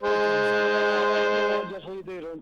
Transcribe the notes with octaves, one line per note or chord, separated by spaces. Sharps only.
G#3 C5